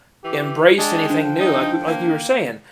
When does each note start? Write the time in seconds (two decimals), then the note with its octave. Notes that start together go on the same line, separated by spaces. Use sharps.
0.24 E3 G4
0.78 G#3 D4 G5
1.10 F3 D4
1.40 D#4
1.87 A#3